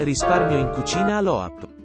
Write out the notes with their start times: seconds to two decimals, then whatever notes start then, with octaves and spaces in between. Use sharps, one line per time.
0.20 D#4 F4 G4 C#5
0.36 D3
0.76 G#4
0.93 F4 G#4 B4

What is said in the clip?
Risparmio in cucina all'OAP.